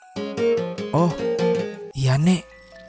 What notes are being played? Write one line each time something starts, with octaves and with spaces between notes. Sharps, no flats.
G#3 C#4
A#3 D#4
F3
G#3
G#3
C#4
F3 A#3
F3 A#3
F3
G#3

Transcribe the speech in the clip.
Oh, iya nek.